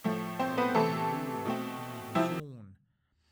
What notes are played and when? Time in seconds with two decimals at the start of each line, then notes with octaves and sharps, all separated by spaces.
0.04 A2 F3 A3
0.39 C4 C5
0.58 B3 B4
0.75 C3 E3 A3 C4 A4
1.45 B2 A3 C4
2.15 C3 F3 C4 E4